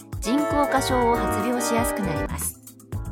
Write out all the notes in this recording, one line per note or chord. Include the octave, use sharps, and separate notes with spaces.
E4 A4 C#5
G4 A#4 C#5 F#5
A#3 D#4 F#4 A#4
D4 G4 A#4 D#5 G#5
A#3 D4 G4 B4 D5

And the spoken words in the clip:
腎硬化症を発病しやすくなります。